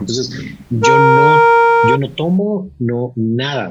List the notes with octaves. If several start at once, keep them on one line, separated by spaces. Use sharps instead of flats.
A#4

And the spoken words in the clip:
Entonces, yo no yo no tomo, no nada.